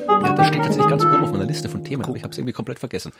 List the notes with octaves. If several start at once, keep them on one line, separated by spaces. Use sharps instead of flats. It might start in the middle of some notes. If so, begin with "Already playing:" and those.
Already playing: B3 D4
G3 G#4
D3 F#4
D#3 G4
C#4 A#4
G#3
G#4
D#3
F4 A4
C#4